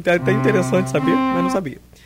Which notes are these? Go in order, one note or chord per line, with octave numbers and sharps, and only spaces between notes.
C3
C4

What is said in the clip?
É até interessante saber, mas não sabia.